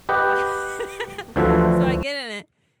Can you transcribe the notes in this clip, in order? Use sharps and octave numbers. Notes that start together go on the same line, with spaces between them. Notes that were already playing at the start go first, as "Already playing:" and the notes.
G4 B4 D#5 F#5
D2 D3 E3 F3 F#4 E5